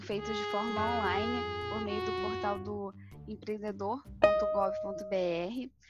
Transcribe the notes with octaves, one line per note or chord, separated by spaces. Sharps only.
G#4
F2 F#6
F#4
D#5